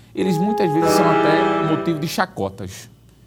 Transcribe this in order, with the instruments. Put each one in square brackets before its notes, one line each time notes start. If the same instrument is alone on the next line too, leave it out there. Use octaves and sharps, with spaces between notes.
[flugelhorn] G#4
[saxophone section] E3 [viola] G3 [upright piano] D#4 B4